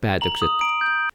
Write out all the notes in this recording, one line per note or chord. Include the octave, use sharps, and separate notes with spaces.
A#5 F#7
D#6
A#5 D7
G6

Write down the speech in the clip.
päätökset